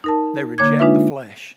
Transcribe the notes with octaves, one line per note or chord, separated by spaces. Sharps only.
D#4 A#4 A5
D3 A#3 C#5 D6 G#6
G#3 D4 D#4 F4 B4 E5